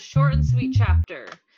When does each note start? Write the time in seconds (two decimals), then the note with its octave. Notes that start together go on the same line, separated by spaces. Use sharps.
0.16 D3
0.33 D2
0.48 B2
0.62 C4
0.75 G#2
0.88 E2